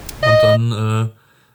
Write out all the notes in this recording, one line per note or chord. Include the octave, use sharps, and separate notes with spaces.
D#5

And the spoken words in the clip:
Und dann äh,